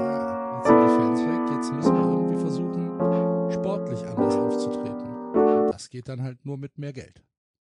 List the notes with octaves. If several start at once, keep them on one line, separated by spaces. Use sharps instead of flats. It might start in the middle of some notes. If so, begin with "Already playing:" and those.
Already playing: A#3 C#4 F#4
B3 E4 A4 D5
F3 G#3 C4
F3 A3 C#4
B3 D4 G4 A#4
A3 D4 F#4 A4